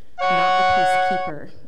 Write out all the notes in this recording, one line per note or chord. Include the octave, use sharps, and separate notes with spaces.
C#5 F#5